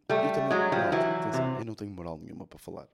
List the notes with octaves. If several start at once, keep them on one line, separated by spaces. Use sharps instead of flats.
G3 A3
F#3 G#3
F3 G3
E3 F#3
C3